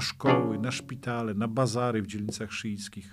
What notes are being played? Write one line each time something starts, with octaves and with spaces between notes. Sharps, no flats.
C#3 F3 D4 G#4 C#5 D5